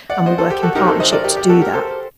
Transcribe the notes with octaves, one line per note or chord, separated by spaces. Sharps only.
D5 F#5
C5 D#5
A4 C5
G4
F#4 A4
C3 F#3 C4 D#4 G4 A#4
A4 C5
C5 D#5
A#4 D5
G4
G4
F#4 A4
G4 A#4
A4 C5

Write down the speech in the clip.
and we work in partnership to do that.